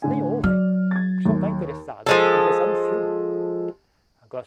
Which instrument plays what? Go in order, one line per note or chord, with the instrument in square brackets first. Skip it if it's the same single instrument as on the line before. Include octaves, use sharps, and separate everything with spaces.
[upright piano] A2 D3 G#5
[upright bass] F#3 [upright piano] D5 F6
[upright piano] G#6 A6
D#2
[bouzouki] F3 G#3 A4